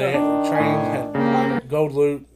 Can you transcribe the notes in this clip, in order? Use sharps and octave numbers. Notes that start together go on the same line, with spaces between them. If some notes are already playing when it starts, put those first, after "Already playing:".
D#3 D4
A2 G#5
C#3 A#3 G4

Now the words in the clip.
they had, trains had on gold loot.